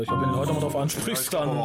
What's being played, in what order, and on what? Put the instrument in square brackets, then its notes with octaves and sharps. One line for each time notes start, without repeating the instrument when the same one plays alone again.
[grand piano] F#2 C#3 F#3 [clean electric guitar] F4
[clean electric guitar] D#4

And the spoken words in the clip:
Ich glaube, wenn du ihn heute mal drauf Ich ansprichst, glaube, aber dann.